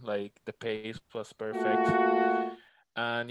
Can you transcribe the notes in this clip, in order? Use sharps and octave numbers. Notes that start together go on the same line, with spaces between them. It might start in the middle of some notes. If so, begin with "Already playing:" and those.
A3 A#3 F4 F#4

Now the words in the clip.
Like the pace was perfect. And